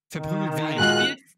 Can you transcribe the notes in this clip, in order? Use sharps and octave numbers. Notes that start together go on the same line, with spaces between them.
D#3
A#2 G#3 F4 F#4 G#4 F#6